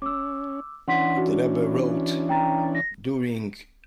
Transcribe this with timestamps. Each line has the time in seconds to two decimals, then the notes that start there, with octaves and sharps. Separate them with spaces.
0.02 C#4 D6 E6
0.88 E3 C#4 D4 F#5 C6 B6
1.17 F#4
2.29 G5 A#5 A6
2.75 A#6